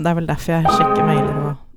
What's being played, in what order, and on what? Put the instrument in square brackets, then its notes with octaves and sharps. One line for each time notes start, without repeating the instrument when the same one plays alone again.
[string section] C3 G#3 A3 [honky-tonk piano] G5 D#6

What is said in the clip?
Det er vel derfor jeg sjekker mailer og